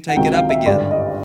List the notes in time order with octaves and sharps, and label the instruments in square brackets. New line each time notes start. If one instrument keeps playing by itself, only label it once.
[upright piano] F#5
C#2 C3 D#3 F#3 G5
F5
E5
G#1 G2 D3 D5
D#5